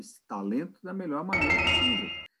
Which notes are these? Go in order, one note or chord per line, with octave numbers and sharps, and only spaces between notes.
C#7
E7
C7
D#7
F7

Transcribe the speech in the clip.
esse talento, da melhor maneira possível.